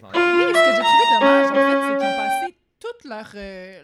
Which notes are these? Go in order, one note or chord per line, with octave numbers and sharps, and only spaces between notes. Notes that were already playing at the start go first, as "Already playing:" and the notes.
F4
E5
A#5
C#4
C#4
G5